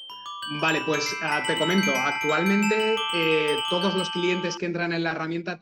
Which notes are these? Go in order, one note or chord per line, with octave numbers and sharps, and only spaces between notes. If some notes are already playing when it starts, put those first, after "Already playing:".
Already playing: G7
B5
D6
G6 F#7
B5
E7
B5
E6 D7
G6 C7
A5 B6
A5 F#7
F#7
E6
C7
G6 D7
A5 C7
A5
D7
E6
G6 D7
A5 E7
A5 F#7
D6 G7
G6 F#7
E7
A5
A5 G7
F#7
D6 G7
G6
A5 F#7
A5
D6